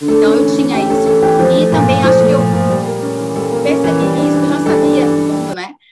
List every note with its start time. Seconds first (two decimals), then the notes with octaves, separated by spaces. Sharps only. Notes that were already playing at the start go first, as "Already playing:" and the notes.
Already playing: D3
0.08 A3 A4
0.25 C#4
0.41 E3
0.58 E3
0.73 A3 G4
0.90 C#4 A4
1.06 E3 A4
1.23 E3 G4
1.39 F3
1.55 A3
1.72 A#2
1.88 A#2
2.04 F3
2.21 A3
2.37 A#2
2.53 A#2
2.70 G3
2.86 A#3
3.02 C#4
3.19 E3
3.35 G3 A4
3.51 A#3
3.68 C#4
3.84 E3
4.01 G3
4.18 D4
4.34 E3
4.49 E3
4.66 G3 A4
4.82 D4
4.98 E3
5.15 E3
5.31 G3